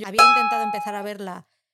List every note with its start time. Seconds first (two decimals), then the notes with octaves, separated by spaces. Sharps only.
0.19 G#5 E6